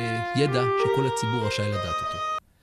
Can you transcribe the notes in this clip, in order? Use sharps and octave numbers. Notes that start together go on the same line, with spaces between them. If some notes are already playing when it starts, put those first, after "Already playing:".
Already playing: F4
G4
A#4
C5
D#5
D#5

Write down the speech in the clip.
לידע שכל הציבור רשאי לדעת אותו.